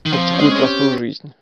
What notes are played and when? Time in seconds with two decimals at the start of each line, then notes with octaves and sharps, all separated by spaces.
0.06 D#3
0.12 F3 C4
0.33 C#4
0.39 G#3
0.51 C#4 G#4
0.65 G4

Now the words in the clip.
практикуют простую жизнь.